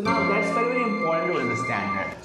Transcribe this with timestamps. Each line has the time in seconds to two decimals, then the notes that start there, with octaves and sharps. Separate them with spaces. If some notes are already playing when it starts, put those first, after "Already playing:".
0.05 F3 C#4 D6 C7